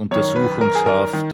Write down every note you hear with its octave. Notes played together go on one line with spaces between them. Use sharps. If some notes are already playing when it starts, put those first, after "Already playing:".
F#2 D#3 C#5
B4
A#4
G#4
A#4
D#3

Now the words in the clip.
Untersuchungshaft